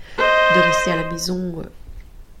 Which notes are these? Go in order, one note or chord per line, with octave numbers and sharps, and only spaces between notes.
C5 D#5